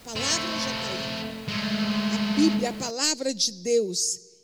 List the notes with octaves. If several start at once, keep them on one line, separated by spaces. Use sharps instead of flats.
A3 C4
G#3 A3